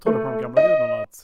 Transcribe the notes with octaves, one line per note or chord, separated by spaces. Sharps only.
A3
D#5